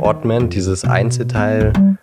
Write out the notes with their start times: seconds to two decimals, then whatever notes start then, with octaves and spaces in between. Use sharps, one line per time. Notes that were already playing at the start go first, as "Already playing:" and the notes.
0.04 D#3
0.40 F2
0.84 B2
1.36 B3
1.60 D1
1.75 G3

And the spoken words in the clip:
Ortment, dieses Einzelteil,